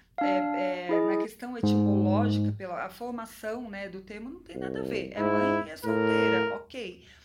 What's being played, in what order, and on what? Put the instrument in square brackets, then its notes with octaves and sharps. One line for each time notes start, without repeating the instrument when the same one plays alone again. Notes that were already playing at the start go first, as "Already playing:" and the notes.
[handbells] D4 F5
E4 G#4 D#5
[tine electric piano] G#2
[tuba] C2
[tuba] G#2 [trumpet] E4
[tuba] A2 [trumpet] A#4